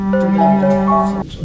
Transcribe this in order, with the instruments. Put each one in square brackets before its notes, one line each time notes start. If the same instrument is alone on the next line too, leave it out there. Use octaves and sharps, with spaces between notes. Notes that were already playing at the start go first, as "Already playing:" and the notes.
Already playing: [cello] G3
[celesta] C5
E5 G#5
C#5
E5 G#5 C#6